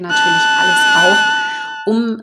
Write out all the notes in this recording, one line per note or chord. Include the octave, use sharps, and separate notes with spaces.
A5 F#6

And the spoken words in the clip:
natürlich alles auch, um